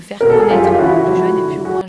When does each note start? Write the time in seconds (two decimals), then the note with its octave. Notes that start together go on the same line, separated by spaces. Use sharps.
0.21 B2 A#4
0.30 A4
0.40 G#4
0.50 F#2 F4 G4
0.64 F4 G4
0.79 C#3 E3 E4 F#4
0.87 G4
0.93 E4 F#4
1.08 F2
1.36 D3
1.65 F#4 G#4